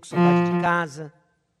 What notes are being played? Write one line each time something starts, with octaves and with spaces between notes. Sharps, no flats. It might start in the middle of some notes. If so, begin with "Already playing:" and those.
F3